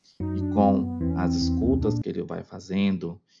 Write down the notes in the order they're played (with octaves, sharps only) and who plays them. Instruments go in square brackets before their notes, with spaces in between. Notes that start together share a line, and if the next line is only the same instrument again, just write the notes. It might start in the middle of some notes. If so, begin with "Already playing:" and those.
[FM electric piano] F#2 F#3 [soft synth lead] D#4
[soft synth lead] D4
C4
B3
[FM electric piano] E2 E3 [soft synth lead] C4
[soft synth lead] C#4
C4
[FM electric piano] E2 E3
C#2 C#3
[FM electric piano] A#2 [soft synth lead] D4